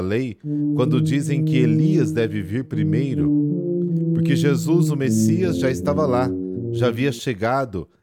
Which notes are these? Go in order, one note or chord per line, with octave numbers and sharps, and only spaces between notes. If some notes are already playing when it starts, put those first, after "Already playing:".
D3
D#3
D#3
D#3
D3
F3
E3
D#3
A2
F2
F#2
A#2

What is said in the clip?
lei quando dizem que Elias deve vir primeiro. Porque Jesus, o Messias, já estava lá, já havia chegado